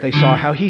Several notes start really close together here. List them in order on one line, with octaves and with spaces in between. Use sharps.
D3 F#3 E3